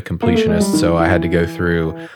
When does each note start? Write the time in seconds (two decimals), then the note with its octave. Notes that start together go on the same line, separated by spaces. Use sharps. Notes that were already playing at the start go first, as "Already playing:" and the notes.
0.22 A#3
0.35 A3
0.48 G#3
0.60 G3
0.73 D#3
0.87 E3
0.99 E3